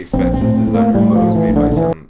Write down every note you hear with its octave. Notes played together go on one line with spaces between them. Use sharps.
A#1 C4
C4
A2
C4
A2
A#3
A2 G3
F3
A2
E3
A#1
D3
D3
E3